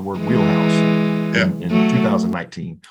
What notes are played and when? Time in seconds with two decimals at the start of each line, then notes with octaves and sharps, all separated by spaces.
0.19 E3 G#3
1.71 F#3 A3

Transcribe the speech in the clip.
word wheelhouse yeah. in, in 2019.